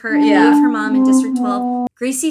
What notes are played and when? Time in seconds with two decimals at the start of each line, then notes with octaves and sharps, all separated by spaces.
0.10 D4
0.84 C#4
0.89 C4
1.30 B3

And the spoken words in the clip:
her in lieu of her mom in District 12. Greasy